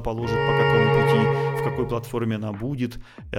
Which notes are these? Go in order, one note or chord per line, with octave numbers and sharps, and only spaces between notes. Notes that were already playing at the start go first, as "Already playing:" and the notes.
C#3 A#4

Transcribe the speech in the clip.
положит, по какому пути, в какой платформе она будет,